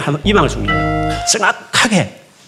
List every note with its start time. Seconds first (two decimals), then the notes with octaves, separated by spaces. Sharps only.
0.24 G#1
0.68 D#3 F5 E6 B6 F#7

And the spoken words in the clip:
이마가 중요하죠. 정확하게